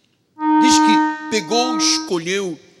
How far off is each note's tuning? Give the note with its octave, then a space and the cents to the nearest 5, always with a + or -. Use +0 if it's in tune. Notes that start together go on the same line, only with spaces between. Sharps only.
D#4 -15
D#4 +25